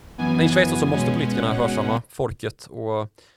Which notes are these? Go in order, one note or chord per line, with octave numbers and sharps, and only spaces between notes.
F#2 E3 B3 G#5
B2 G#3 C#4
F#5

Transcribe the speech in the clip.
Men i Schweiz så måste politikerna hörsamma folket och